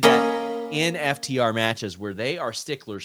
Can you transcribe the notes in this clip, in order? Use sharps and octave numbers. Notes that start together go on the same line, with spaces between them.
A#3 C#4 D#5 B5